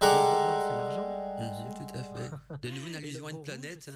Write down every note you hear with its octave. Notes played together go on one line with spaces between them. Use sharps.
G3 G#3 A4 F#5 A#5 D6